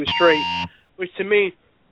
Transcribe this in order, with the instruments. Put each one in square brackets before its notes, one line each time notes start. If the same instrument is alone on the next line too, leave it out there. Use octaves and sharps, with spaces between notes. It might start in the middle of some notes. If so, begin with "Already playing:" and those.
[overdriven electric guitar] F2 A#5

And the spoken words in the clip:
was straight, which to me,